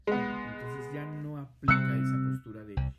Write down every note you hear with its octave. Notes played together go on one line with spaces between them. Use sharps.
G#3 B3
C3 G3 C4 E6 F#6 C#7
C2